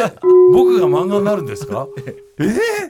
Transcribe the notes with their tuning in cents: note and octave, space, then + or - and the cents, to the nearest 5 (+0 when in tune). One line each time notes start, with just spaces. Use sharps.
F#4 -30
G#4 -40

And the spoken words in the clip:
えー僕が漫画になるんですか？えー？